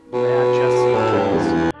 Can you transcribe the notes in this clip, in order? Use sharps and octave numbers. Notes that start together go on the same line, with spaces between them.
B2
A2
G2
E2